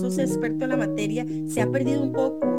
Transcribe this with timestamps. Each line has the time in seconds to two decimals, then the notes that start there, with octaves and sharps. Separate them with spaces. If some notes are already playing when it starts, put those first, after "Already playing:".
Already playing: F#3
0.16 D#3
0.30 A#4
0.44 D#3
0.72 D#3 C#5
1.01 D#3
1.30 D#3
1.57 B2 B4
1.85 D#4 A#4
2.14 D#4 A#4
2.42 B3 C#5